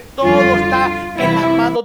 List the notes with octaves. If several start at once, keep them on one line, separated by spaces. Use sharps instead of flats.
F2 D3 G3 F4
C3 E3 G3 E4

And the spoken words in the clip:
todo está en las manos